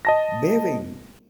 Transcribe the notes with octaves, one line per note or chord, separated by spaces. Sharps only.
D#5 A5 A#6